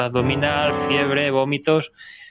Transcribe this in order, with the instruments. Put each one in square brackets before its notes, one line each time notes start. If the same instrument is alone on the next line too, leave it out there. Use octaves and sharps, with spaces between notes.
[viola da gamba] E2 G2 D3
[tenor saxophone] D3 [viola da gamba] F#3 C4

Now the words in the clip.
abdominal, fiebre, vómitos